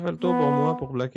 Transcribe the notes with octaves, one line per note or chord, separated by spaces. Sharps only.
B3